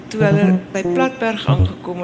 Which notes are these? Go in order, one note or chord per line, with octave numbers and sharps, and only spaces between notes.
D#3
D#3
F#3
F3
C#3
F#2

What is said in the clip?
toe hulle by Platberg aangekom